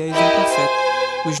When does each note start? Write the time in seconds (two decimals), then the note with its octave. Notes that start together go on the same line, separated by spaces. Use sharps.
0.15 E4 G4 A#4 D#5 E5 G5
0.51 C5 G#5